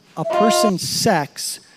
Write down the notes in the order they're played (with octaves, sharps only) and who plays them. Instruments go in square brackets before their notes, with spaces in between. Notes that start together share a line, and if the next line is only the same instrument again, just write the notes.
[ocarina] E5
[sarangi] F4 [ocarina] D#5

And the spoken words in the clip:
a person's sex